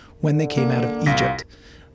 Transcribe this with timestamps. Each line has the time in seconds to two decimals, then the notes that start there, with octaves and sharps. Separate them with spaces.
0.19 D3
0.57 A#3
1.06 C2 F4 A#6 B6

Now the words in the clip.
when they came out of Egypt.